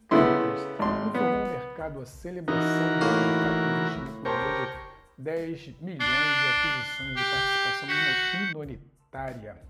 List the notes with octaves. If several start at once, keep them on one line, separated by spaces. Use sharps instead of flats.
C#3 A3 B3 E4 C6
G#1 C6
B3
E3 D#4 F#4 A#4
A2 A#3
G4 A#4 C5 C#5 A5 C6
D4 F#6 C7 G7
G4
F#4 G6 B6 C#7